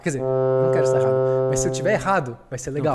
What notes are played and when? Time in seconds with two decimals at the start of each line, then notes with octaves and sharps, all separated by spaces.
0.18 C3